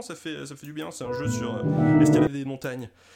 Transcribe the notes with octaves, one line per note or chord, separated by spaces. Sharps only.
B4
A#2 A3 B3
C3 D#3 G3 D4 D#4 G4
B2 A#3 D#4 E5 F#5
D3 A3 A#3 D4
A#3 D#4 F#4 G4 B4 D#5